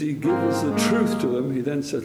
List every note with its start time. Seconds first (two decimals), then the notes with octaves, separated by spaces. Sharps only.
0.22 G#2 A#3 C4
0.70 G#3 A#3